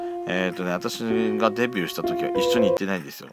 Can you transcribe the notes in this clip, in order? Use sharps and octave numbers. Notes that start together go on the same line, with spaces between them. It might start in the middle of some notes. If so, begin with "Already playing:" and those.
Already playing: F4
F#4
F4
B4
C5